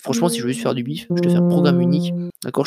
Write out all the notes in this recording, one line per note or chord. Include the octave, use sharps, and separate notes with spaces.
A#3
F3